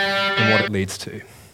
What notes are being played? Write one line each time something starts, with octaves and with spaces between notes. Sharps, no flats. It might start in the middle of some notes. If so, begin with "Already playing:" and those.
Already playing: G3
G3